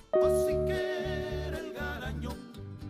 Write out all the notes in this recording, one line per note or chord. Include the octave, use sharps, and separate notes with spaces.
F#4 D#5